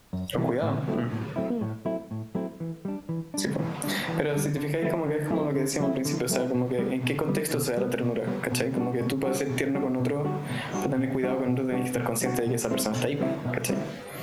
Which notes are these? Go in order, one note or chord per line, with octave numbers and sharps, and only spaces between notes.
F#2
E3 G3 C4 E4
A2
F#3 A3 C4 E4
A2
F#3 A3 C4 E4
A2
F#3 A3 C4 E4
A2
F#3 A3 C4 E4
E3
G3 D4
E3
G3 D4
E3
G3 D4
E3
G3 D4
D3
F#3 A3 C4 E4
D3
F#3 A3 C4 E4
D3
F#3 A3 C4 E4
D3
F#3 A3 C4 E4
B2
G3 B3
B2
G3 B3
B2
G3 B3
B2
G3 B3
B2
G3 D4 F#4
B2
G3 D4 F#4
B2
G3 D4 F#4
B2
G3 D4 F#4
B2
G3 D4 F#4
B2
G3 D4 F#4
B2
G3 D4 F#4
B2
G3 D4 F#4
B2
G3 C4 E4
B2
G3 C4 E4
B2
G3 C4 E4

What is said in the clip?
Con cuidado. Mm. Mm. Sí, pero si te fijáis como que es como lo que decíamos al principio, o sea, como que en qué contexto se da la ternura, ¿cachai? Como que tú puedes ser tierno con otro, para tener cuidado con otro tenés que estar consciente de que esa persona está ahí, ¿cachai?